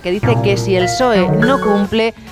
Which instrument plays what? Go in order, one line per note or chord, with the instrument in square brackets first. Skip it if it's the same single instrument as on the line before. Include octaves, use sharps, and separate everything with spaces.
[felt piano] C2 [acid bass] A#2
[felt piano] F5 B6
[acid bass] F#3
[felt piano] D#3 A3
A4 F#6 G#6
A4 B4 C#6